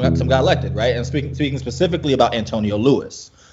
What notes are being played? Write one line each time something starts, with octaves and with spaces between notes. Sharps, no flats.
E2 C3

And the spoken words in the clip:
got some got elected right? And speaking speaking specifically about antonio lewis.